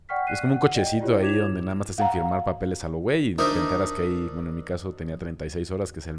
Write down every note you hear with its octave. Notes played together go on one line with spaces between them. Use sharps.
D5 F#5 G5 C#6 F6 B6
F#6 C7 D#7
F#5
D5 D#5 G5
E4 F4 G4 C#5
E4 D6 G#6 E7 F7
F5 F#5 A#5
D4 D#4 A#4 C5 D#5 E5